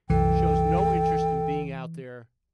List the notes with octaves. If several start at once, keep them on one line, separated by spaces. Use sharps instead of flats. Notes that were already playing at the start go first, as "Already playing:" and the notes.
C2 F#2 E3 A4 G5